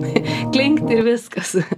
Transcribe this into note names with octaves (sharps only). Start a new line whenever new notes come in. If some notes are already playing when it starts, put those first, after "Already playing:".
Already playing: C3 D#3 C4 D#4
A#2 A#3 D#4
D#3 C4 D#4